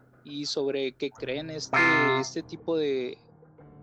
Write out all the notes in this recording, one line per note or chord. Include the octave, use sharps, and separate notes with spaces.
C3 F4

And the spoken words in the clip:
y sobre qué creen este, este tipo de,